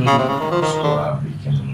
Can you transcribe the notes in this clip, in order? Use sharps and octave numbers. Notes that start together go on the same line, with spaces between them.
C#3
C3
C#3
D#3
F3
D#3
D#3
D3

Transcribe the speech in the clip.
hmm, Terus gua bikin